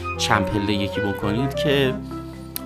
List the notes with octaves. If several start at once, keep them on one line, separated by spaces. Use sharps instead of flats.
D#6
E3
F#3
D#4
F#3
B4
B4
A#4
C#3
D5
G#3